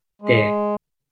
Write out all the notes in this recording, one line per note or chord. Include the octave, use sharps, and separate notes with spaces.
G#3